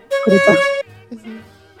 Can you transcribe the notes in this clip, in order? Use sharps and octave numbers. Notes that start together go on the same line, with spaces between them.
C#5
C#5